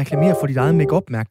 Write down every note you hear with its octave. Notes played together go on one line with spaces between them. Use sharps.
F4 G4 G#4 C#5 D#5
C#2 G4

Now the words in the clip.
reklamere for dit eget make-up-mærke.